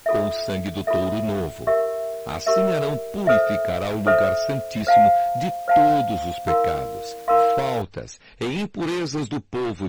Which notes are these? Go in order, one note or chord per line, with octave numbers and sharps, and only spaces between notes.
F4 A4 E5
F4 A4 E5
G4 A#4 E5
G4 A#4 E5
A4 C5 E5
A4 C5 E5
C5 F5 A5
C5 F5 A5
E4 A#4 F5 C6
E4 A#4 F5 C6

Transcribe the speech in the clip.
com o sangue do touro novo. Assim Arão purificará o lugar santíssimo de todos os pecados, faltas e impurezas do povo